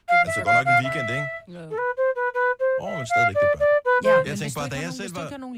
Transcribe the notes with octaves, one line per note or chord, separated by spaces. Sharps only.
F5
E5
F5
F5
E5
A4
B4
C5
B4
B4
C5
E5
F5
D5
D5
B4
C5